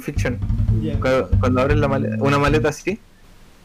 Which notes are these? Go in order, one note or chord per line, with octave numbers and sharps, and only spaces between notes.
G2
G2
A2
G2
A2
F2
G2
A2
A#2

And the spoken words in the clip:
Fiction. Cuando, cuando abres la maleta, una maleta así,